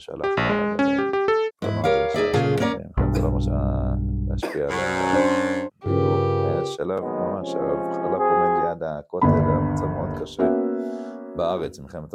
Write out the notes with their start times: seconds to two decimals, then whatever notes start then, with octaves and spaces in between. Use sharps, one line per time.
0.24 G4
0.37 A#1
0.49 G#3
0.79 C#4
0.99 G4
1.13 G4
1.28 A4
1.62 G#2 E4
1.84 G4 A#4 C#5 F5
2.14 D#4 G#4 D5 E5
2.33 A#2 C#3 F4 G#4 A4
2.60 A#3 C#4 A#4 D5
2.97 B1 G2
4.70 F#2
5.13 D4 C5
5.86 G2 C#3 F4 G4 A#4 B4
7.00 D#3 F#3 G#3 A#3 B3
7.39 C3 F3 G#3 C#4
8.17 F3 C4 F#4 G#4
9.21 G1 D#2 D3 B3 B5
10.39 A#3 B3 C#4 F#4 E5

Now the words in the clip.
שהלך ל... ל... סיפרנו על זה שהיה שם במלחמת העולם הראשונה להשפיע על ה... והוא היה שלב ממש, הרב חלף עומד ליד הכותל, היה מצב מאוד קשה בארץ, במלחמת